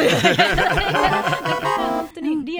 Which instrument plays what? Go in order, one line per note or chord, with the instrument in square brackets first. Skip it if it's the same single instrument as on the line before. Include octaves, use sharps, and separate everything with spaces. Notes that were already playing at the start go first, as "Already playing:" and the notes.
[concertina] D4 G#4 C#5 C6
G#3 G4 A5
C#5 C6
B4 B5 C#6
G#4 C5 A#5 B5 C#6
A#3 C4 E4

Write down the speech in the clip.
だか